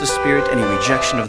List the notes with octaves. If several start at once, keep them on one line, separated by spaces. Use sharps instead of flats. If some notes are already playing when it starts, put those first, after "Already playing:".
Already playing: G4
B4
C5
D5
D#5
E5